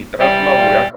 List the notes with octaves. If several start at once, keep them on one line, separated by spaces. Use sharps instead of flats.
C3 E3 G3
F4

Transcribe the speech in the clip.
I teraz znowu, jak